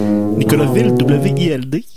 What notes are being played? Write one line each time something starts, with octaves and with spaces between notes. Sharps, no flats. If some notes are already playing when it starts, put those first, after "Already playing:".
Already playing: G#2
A2
B2
C#3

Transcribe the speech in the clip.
Nicolas Wow. Wilde, W-I-L-D.